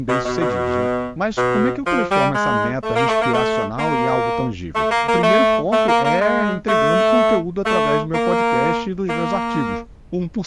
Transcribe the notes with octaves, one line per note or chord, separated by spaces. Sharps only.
B2
B2
B2
B2
F3
G3
G#3
A3
A#3
A3
A#3
A3
A#3
A3
A#3
A#3
A3
A3
A#3
A#3
G#3
A3
A3
A#3
A#3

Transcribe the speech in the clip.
bem-sucedidos, né? Mas como é que eu transformo essa meta inspiracional em algo tangível? O primeiro ponto é entregando conteúdo através do meu podcast e dos meus artigos, um por